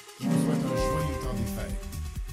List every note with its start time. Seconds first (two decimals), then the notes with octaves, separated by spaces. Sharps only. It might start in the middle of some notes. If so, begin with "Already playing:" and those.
0.22 C#3 E3 G3 A#3 C4 C#4
0.64 D#4 G4 C5
1.28 G3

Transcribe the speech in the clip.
qui vous souhaite un joyeux temps des fêtes.